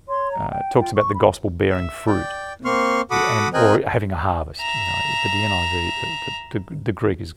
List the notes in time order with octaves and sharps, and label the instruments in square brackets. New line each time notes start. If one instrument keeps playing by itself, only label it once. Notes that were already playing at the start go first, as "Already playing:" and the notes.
[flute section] C#5 C6
A#5
G5
F4 G5
C#6
B5
[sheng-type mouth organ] E5
D5 G5
A#3 C4 C6 C#6 F6
F#4 A4 F#5 B5 D6 D#6
C4 A#4 D#5 G5 G#5 F#6
[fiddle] E5 A#5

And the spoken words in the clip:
uh, talks about the gospel bearing fruit. And, or having a harvest, you know, but the NIV, the, the, the, Greek is